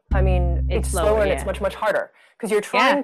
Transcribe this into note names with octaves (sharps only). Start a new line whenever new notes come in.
C2 D#3